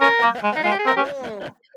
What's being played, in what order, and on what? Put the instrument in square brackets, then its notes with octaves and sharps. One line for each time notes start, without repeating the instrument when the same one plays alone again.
[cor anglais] C#4 [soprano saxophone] A#4
[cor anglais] A#3
G#3
[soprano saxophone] D#4
[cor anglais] G#3 [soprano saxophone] F4
[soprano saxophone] G4
G#4
[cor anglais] C4 [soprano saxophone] A#4
[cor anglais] C#4 [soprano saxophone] G4